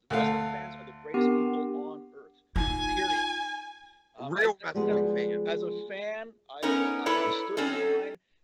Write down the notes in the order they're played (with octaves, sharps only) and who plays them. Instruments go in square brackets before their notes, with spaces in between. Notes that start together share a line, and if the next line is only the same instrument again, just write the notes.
[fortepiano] D2 A3 F5
[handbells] B3 G4 [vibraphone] C4 D4 A#4
[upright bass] D#4 F4 [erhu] G#5
[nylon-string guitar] F3 G3 G#3 B3 F#4 G#4
[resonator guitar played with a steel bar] B3 C#4 D#4 A#4
E4 A4 B4 C#5 D5
C4 C#4 D#4 A4